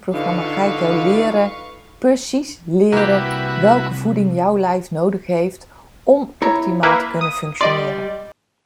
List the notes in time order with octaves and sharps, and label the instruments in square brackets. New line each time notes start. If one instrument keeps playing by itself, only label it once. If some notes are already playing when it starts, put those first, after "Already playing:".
[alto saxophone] D3 [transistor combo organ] D#4 F4 [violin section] B4 F5 C#6
[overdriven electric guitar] C2 [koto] A#3 G4 [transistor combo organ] E4 F#4 B4
[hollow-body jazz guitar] E4 C#5 A#5
[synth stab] A#3 E4 B4 [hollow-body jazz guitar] A#5
[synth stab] D#6
[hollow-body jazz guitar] G3 D#5 C6 [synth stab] D5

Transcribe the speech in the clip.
programma ga ik jou leren, precies leren welke voeding jouw lijf nodig heeft om optimaal te kunnen functioneren.